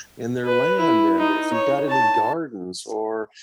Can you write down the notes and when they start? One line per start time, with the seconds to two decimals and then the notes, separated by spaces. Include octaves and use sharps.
0.45 B4
0.79 E4
1.18 D#4
1.53 C#5
1.89 A5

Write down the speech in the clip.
and their land, and if you've got any gardens or